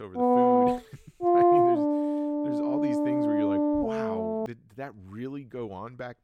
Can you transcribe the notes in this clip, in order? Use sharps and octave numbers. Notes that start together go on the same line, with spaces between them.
B3
F4
D4
A3